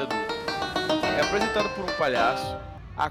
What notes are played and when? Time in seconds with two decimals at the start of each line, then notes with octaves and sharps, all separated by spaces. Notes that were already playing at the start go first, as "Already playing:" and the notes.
Already playing: A3 D4
0.11 A4
0.29 A#4
0.48 G4
0.62 F#4
0.76 F#4
0.89 D#4
1.03 D#3 F#3 A3 D#4 F#4
1.22 G4
1.41 A4
1.59 C5
1.88 D5
2.15 G3 C4 D#4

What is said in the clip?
adulta. Representado por um palhaço, a